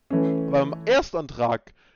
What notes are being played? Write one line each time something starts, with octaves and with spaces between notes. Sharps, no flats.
E3 A3 C#4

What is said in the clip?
beim Erstantrag